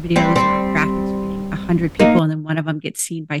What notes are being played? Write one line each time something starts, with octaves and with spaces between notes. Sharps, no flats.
G3 C4
G3 C4
A#3 D#4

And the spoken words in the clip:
videos or graphics are getting 100 people and then one of them gets seen by